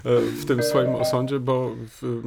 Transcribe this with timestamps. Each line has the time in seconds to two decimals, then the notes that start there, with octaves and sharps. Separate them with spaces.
0.17 A#3 D4 F4
0.38 D3
0.58 D4 A#4 D5
0.71 A#4 D5
0.79 F3
0.85 C5 D#5
0.99 C4 D#5 G5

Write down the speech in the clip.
w tym swoim osądzie, bo